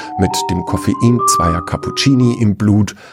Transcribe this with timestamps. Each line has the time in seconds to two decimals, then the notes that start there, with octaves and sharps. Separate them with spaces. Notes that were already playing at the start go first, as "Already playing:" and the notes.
Already playing: D#4 A5
0.09 F#5
0.16 G5
0.24 A5
0.30 G4 A#5
0.68 D4 C6
0.94 C6
1.07 G4
1.19 D6
1.45 D4 D#6
1.82 F#4 D#6
2.21 D4 C6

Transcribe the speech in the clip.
mit dem Koffein zweier Cappuccini im Blut